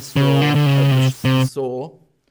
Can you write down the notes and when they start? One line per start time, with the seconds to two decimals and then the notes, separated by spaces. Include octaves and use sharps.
0.16 C#3
0.42 D3
0.55 D3
0.66 C#3
0.91 C3
1.25 C3